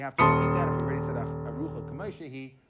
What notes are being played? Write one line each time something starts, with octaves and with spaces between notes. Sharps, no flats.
D#1 A5 C6 D#6 C#7